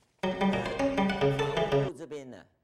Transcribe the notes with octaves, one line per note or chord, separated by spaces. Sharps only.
F#3
G3
A#2
C5
C#4
G3
F#5
C#3
A4
E3
C#3